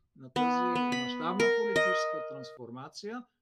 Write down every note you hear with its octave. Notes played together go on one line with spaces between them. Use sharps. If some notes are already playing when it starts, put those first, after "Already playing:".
B3
B3
B5
A#4
D#5